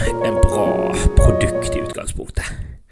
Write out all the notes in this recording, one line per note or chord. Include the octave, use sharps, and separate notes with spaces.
C#5
A#2 A#4
C#5
A#2 C#5
G#4
F#3 C#5
F#3
C#5
A#2 D#5
A#2 C#5